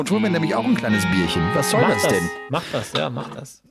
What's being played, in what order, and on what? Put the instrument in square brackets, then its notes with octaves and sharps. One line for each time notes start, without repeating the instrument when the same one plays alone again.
[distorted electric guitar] A2 [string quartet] G#3
[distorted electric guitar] A#2
[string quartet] F3 G#5 A#6 [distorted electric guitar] F#3 [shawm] A#4
[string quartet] C4 G#4 [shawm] D#4
[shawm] B5
A#5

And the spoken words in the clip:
und hol mir nämlich auch ein kleines Bierchen. Was soll mach das, denn? Mach das, ja, mach das.